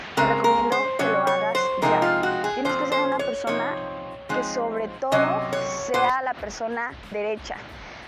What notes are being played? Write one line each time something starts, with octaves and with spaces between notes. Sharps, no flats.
C#3 G#3 C4 A#4
A#4
C5
C3 F#3 C#4 C#5
C#5
C5
C3 F3 G#3 C4 D#4 A#4
F4
F#4
G#4
A#2 F3 C4 C5
C5
C#5
C3 F3 C4 D#4 C#5
F3 G#3 C4 D#4
C3 F#3 C#4 D#5
C#5
A#2 C5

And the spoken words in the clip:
te recomiendo que lo hagas ya. Tienes que ser una persona que sobre todo sea la persona derecha.